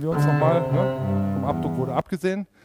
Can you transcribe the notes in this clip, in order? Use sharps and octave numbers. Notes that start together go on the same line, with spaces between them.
D3
C3
C3
G2
E2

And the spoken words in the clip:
wir uns nochmal, ne? vom Abdruck wurde abgesehen.